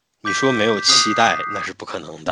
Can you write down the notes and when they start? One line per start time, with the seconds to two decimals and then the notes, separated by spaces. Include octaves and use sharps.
0.25 D6 G6 B6
0.88 D#6 F#6 C7